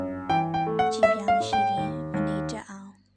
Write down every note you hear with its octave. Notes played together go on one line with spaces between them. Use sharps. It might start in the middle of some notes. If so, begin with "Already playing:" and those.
Already playing: F#2
E3 G5
G5
A3
F#5
A3 E5
F5
A2
G5
D#2
D#2